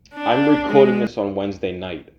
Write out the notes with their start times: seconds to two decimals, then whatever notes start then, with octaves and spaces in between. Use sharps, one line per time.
0.14 D4
0.69 G#3